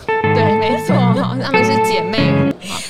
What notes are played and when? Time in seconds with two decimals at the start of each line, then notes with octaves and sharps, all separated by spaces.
0.09 A4
0.24 G#2 D#3 G#3 A4
0.89 B2 F#3
1.54 A2 F#3 A4
2.18 F#2 C#3 E3 G#3 C#4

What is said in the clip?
对，没错哈，他们是姐妹湖哈。